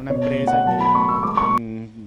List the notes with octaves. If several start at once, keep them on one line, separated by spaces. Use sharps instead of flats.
B2 C#5
A3
F#5
F#3 A5
B5
A3 C#6
E6
G#3 D6
C#6